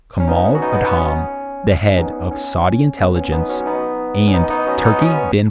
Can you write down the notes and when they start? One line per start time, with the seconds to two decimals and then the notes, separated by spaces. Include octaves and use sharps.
0.20 C#4
0.28 B3 D#4
0.45 C#4
0.55 F#4
0.62 B3 D#4
0.73 B3
0.85 B3
0.96 C#4
1.90 C#4
1.97 B3 D#4
2.31 C#4
2.98 B3
3.16 C#4
3.32 B3 D#4
3.49 C#4 F#4
3.66 B3 D#4
4.28 C#4
4.33 B3 D#4
4.50 B3 D#4
4.67 C#4 F#4
4.84 B3 D#4
5.01 C#4
5.12 B3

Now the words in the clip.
Kamal Adham, the head of Saudi intelligence, and Turki bin